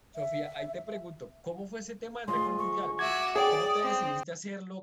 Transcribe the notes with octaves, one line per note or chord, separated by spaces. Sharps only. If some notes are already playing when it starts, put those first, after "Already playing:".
E5
D2 G#3 F4 C6
C#6
F#4 E5 D6 G#6
G#4 C#5 D5 G5 D#6
C4